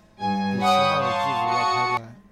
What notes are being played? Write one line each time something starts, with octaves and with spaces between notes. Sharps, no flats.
G2 G#5
C#5 F#5 G5 B5 C#6 D#6
F5 A5 C6 C#6
F#4 A5 C#6 D#6 C#7